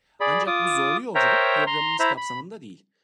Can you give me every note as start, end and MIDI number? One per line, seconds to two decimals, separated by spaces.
0.20 0.43 68
0.20 0.43 74
0.20 0.43 83
0.47 0.97 65
0.47 0.97 86
0.47 0.97 87
1.15 1.64 70
1.15 1.64 72
1.15 1.64 73
1.15 1.64 76
1.15 1.64 79
1.15 1.64 82
1.67 1.97 82
1.67 1.97 84
2.00 2.12 64
2.00 2.12 72
2.00 2.12 76
2.00 2.12 82
2.00 2.12 83
2.17 2.40 83